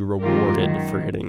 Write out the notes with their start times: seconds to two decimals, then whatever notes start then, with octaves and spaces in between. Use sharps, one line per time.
0.21 F2 D#3 G#3 F4 G4 A#4
0.55 F#2 D#3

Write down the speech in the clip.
rewarded for hitting